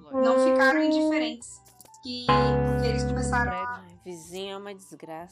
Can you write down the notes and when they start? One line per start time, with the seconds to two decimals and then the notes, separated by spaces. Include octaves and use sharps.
0.14 C4
0.72 D#4
2.28 C#2 B3 G#5 C6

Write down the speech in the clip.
não ficaram indiferentes. Que, porque eles começaram a, Ai, vizinho é uma desgraça.